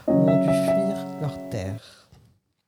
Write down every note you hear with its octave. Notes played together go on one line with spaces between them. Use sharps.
C#3 F#3 C#4 D#5
E5
E5
E5